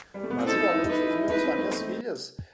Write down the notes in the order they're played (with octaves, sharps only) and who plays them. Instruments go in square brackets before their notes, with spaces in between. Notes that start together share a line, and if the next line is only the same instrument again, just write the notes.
[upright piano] G3
A3
B3
C4
[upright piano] D#4 [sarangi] A4
[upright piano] E4
D#4
[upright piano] D#4 [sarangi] B4
[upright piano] E4
[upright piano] D#4 [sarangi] B4
[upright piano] C4
A3
A3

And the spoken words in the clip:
Mas igualmente os meus, as minhas filhas